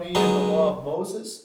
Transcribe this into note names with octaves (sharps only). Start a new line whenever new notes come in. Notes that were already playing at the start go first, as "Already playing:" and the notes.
F#3 G#3 B3 D#4